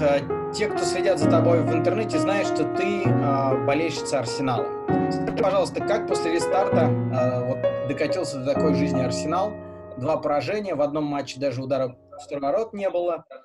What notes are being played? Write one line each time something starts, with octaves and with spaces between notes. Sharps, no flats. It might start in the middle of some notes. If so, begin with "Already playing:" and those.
Already playing: F2 D#3 A#4
G#4
F#4
F4
A#2 F#3 A#3 C#4 D#4
F4
D#4
F4
F4
B2 A#3 C#4 F#4
G#4
A#4
A#4
G#4
F2 D#3 F#3 C#4 F#4
F4
G#4
B4
C#5
B4
A#2 F#3 B3 B4
D#5
C#5
C#5
F#2 F3 G#3 D#5
D#5